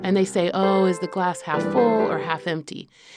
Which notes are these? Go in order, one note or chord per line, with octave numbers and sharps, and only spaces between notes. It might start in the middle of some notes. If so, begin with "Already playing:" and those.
Already playing: C2 B2 G3
A4 C5
G2 E3 B3 B4 D5
A4 C5
G4 B4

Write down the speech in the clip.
And they say, oh, is the glass half full or half empty?